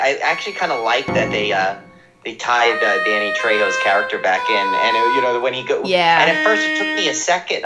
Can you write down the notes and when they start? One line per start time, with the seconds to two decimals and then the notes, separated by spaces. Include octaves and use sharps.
0.24 C#6
1.08 B1 G2 F3
2.69 D#5
3.39 C5
4.36 B4
4.89 B4
6.28 D#4